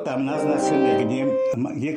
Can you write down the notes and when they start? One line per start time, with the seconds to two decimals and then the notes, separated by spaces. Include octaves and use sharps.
0.28 C#3 G3 C4 D#4 A#4
0.58 G4
1.16 C5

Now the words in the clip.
tam naznačené, kde, kde